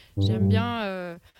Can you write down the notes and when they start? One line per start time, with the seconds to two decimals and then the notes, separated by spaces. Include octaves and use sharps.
0.17 G2
0.28 A2
0.39 G2